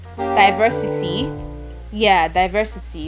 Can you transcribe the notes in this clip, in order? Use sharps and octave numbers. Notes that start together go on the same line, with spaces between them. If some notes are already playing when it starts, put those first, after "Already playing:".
A#3 C#4 G4
D3 B4